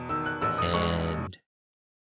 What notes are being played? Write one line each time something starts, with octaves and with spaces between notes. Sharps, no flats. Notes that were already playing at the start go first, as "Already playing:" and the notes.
Already playing: E2 B2
D#3 E6
F#6
A1 E6
D#6
G#3 C#6